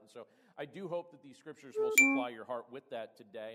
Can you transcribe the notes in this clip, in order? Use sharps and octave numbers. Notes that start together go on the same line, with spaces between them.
A4
C#4 D7